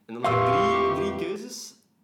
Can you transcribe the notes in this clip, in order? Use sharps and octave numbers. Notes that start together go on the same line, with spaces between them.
F2 A#2 E3 G4 F5 C6 C#6 E6